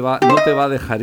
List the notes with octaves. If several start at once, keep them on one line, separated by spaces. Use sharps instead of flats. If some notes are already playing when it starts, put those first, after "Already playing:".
G4
C5
D#5